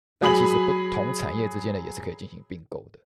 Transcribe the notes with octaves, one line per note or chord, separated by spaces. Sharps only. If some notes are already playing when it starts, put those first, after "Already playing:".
F#3 G#4 B5 F#7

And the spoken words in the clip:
但其实不同产业之间的也是可以进行并购的。